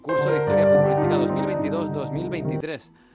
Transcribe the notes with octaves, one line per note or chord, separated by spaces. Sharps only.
C5
D3
A#4
G2 D5
D5
D3
G4
D#4
G2 F4
D#4
D3 C4
D#4
D4
G2 D#4
D3
C2
C3 D#3